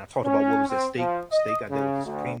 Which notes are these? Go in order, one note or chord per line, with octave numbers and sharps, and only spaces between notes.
C#4
C4
F3
D#5
C#3
D2